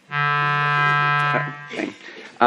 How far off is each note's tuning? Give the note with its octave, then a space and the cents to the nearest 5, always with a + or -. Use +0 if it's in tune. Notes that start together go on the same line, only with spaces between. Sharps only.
D3 -15